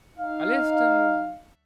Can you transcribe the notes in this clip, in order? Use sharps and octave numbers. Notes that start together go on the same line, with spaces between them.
D#4 F5